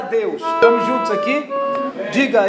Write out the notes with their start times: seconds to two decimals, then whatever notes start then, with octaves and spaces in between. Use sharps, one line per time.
0.43 E4
0.62 A#4
1.10 D5
1.50 C#5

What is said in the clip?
Deus. Estamos juntos aqui? Diga,